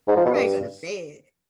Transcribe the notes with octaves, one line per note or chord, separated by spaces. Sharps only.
G#2
F3
B2
G2